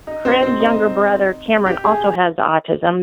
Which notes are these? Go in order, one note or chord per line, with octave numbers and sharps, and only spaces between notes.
D#4
C4
C4
D#4
G4
G#4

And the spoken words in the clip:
Corinne's younger brother Cameron also has autism.